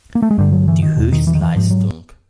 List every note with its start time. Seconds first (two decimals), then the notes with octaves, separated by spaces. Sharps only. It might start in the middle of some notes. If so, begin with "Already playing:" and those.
0.15 A#3
0.22 A3
0.31 G#3
0.38 G2 D3 G3
0.52 F#3
0.68 E3
0.82 D#3
0.96 E2 B2
1.12 D#3
1.27 E3
1.35 D#3
1.42 E3
1.56 G#2 F3
1.70 F#3